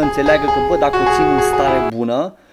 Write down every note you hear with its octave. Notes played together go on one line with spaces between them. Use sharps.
G#4
G#4
G#4
F#4
G#4
F#4
G#4
G#4
E4